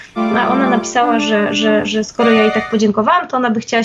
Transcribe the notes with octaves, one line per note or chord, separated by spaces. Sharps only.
G3 A3 F4 D6
D4
D5 D#5 F#5 D6 A#6 C7